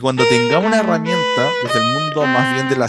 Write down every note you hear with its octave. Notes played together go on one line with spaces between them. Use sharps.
A#4
A3
B4
D#5
C4